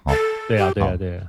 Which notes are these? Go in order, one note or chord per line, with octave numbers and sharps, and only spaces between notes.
A4
G4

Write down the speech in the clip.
哈， 对啊，对啊，对啊。